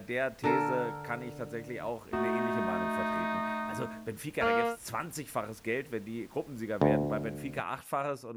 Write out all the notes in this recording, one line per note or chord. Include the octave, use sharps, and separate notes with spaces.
D3 A4 A#4
A3 D#4 F#4
A#3 F6
D2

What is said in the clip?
der These kann ich tatsächlich auch eine ähnliche Meinung vertreten? Also Benfica, da gäbe es 20-faches Geld, wenn die Gruppensieger werden, bei Benfica 8-faches und